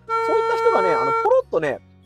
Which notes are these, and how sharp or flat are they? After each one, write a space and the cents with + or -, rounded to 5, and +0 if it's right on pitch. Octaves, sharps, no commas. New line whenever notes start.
A#4 -45